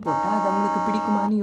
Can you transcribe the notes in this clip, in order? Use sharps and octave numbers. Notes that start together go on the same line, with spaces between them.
C#4 D#4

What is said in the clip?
போட்டால் அது அவங்களுக்கு பிடிக்குமான்னு